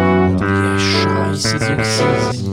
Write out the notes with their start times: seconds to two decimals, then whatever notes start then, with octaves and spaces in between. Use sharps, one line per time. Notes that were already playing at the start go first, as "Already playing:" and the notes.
Already playing: F#2 E3 B3 F#4
0.41 G2
0.92 A2 F#3 A3 E4
1.44 A2
1.61 A2
1.78 A2
1.95 C3 F#3 B3 E4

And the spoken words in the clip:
Und Ja. wie scheiße die So sind.